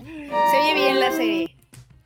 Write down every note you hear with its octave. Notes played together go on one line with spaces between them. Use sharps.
D5 A#5
G4 C5
E4